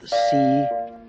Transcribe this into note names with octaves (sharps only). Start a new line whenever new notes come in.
D5 F5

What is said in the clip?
the sea,